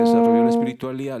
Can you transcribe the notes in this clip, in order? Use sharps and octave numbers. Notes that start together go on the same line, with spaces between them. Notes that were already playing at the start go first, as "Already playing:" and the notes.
Already playing: A#3